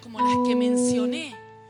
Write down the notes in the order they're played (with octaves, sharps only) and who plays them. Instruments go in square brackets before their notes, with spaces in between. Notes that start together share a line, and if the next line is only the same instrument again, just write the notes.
[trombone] B3 [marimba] B5